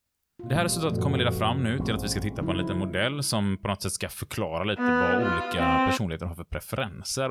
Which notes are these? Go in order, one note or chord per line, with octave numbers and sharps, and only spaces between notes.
A#2 F4
F2 B2 G3
F#2 A#2 F3 A3 F#4
A1 G#3 C4
C#3 F3 F#3 D#4 E4
B3
F4
C4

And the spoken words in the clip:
Det här resultatet kommer leda fram nu till att vi ska titta på en liten modell som på något sätt ska förklara lite vad olika personligheter har för preferenser.